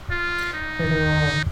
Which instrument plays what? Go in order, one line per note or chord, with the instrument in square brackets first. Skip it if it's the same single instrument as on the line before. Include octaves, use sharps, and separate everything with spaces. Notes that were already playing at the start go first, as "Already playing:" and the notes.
[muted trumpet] F4
D#4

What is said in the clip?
Pero